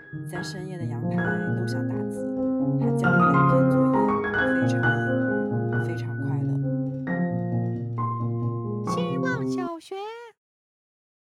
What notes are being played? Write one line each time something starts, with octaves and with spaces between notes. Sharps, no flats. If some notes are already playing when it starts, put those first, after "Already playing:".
Already playing: G#6
D#3
D#3 G#6
D#3
A#2
F3
G#6
G#3 F#6
A#2
C4
G#3
C4
C4
C#3
A#3
F3 F6
D#6
C#3
C6
C4
C4
G#3 A#5
C#6
G#3
G#6
F#6
C4 G#6
A#2
A#2 F#6
C4
G#3
A#2
A#2 F#6
A#2
C#3
C#3
C4
C4
F3 A#6
A#2
A#2
A#2
A#2 C6
A#2
A#2
G#3
F3 C#6
C3
C3